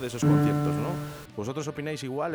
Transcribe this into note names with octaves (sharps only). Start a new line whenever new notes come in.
D3